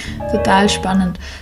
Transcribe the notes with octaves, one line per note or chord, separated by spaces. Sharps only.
E1 D2 A2
D5 D#5 G#5
A#4 C#5
G#5
E2
C#2 D6 G#6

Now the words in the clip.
Total spannend.